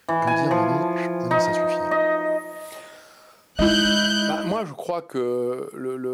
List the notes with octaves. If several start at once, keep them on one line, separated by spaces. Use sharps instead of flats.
E3
G#5
F3
D#4
D#5
G#3 D#4 E4 F#6 G6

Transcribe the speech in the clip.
peut dire maintenant, maintenant ça suffit bah, moi, je crois que